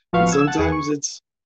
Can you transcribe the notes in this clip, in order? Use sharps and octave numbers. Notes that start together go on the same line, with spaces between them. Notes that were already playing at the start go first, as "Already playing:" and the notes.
A1 F3 F#4 B4 F5 C#6
E6 G#6 E7
F#5 A5
E2 G#4 B4 C#7
C#6